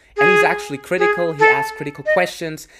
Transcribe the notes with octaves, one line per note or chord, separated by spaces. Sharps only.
G#4
G#4
A4
D#5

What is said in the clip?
and he's actually critical. He asks critical questions.